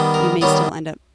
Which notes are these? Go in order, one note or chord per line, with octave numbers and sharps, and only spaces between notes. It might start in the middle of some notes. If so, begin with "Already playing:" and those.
Already playing: D#3 G3 B3
A#4
D#3 G3 B3 C#5